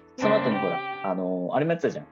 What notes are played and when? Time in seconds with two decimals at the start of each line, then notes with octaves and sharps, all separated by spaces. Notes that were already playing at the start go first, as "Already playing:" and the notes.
0.19 C#3 C4 D4
0.51 G4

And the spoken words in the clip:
その後にほら、あの、あれもやってたじゃん。